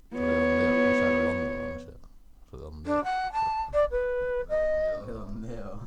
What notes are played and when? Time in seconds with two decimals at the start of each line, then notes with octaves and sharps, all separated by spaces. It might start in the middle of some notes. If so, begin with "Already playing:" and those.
0.14 B3 C#5
2.85 D4
3.04 F#5
3.33 A5
3.74 D5
3.91 B4
4.50 D#5